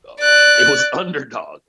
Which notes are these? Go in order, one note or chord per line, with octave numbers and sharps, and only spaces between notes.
D5 F#6